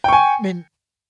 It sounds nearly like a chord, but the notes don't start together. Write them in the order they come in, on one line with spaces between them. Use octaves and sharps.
G5 C#6 G#5